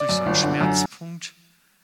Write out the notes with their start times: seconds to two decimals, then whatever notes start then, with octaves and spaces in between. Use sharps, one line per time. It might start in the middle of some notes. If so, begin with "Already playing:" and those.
Already playing: D5
0.09 F#2
0.26 G1
0.43 D3
0.61 F#2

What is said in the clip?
durch so einen Schmerzpunkt,